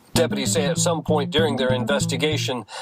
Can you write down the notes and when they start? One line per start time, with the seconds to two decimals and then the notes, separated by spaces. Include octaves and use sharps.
0.15 A#2 A#3
0.30 G#3
0.46 A2 G3
0.57 F#3
0.66 E3
0.76 A2 E3
1.08 A#2 F3
1.38 A#2 G3
1.49 A#3
1.59 A#3
1.69 A#2 A3
1.80 A3
1.90 G#3
2.01 A2 E3
2.32 A#2